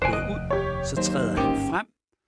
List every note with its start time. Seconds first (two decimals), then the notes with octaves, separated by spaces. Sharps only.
0.02 F1 D#2 C5 G#5 F#6 D7
0.13 D#5
0.50 G4 C#5
0.97 D#2 F#3 C5
1.37 G1 G#2 D#3 C#4 G4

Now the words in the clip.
gået ud, så træder han frem,